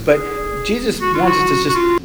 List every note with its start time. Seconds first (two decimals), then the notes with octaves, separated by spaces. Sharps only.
0.10 G#4
1.02 F#4
1.15 F4
1.26 F#4
1.70 F#4
1.75 F4